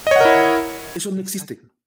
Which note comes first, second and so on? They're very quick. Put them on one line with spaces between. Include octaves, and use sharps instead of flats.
D#5 C#5 F#5 A#4 E4